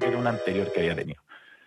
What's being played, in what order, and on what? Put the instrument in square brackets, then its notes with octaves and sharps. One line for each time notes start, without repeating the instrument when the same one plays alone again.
[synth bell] F4 G4 G#4 B4 D5 D#5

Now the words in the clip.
que era un anterior que había tenido.